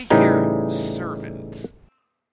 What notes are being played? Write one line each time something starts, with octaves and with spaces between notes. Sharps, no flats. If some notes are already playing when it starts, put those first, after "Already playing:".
A2 C#3 E3 G3 D#4 D#5